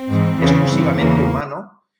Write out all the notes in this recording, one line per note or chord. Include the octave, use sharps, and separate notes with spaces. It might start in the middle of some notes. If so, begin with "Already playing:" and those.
Already playing: C4
G#2 E3
E2 C#3 E3
G2 E3
E2 C#3 E3 A#3